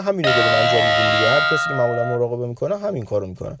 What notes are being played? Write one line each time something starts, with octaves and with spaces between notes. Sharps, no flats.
D#5 F5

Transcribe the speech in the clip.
همینو داریم انجام میدیم دیگه. هر کسی که معمولا مراقبه می‌کنه همین کارو می‌کنه.